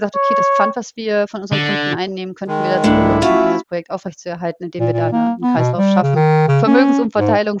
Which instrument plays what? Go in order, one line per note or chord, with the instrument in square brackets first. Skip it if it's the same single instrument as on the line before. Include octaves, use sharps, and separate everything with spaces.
[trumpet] C#5
[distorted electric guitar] D3
[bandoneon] D#3 G#3
[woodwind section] C2 G#2 [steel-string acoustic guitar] A3 D4 [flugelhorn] E4
[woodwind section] A3 C#4 F#4 [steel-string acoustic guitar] F4 E5
[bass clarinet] A#2
A#2
A#3
B3
B2
G3
C#3
D#3
C#3
C#4
G#2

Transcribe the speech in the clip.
gesagt, okay, das Pfand, was wir von unseren Kunden einnehmen, könnten wir dazu benutzen, dieses Projekt aufrechtzuerhalten, indem wir da eine, einen Kreislauf schaffen. Vermögensumverteilung